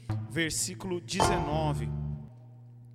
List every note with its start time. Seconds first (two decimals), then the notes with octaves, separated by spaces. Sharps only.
0.09 A2
1.20 E1 A1 D#2 F4 G4 A4
1.52 D2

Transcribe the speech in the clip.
versículo 19.